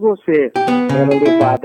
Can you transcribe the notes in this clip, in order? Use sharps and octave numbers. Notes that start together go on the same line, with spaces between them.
G4
B3
C#3
G#4
E4
A#2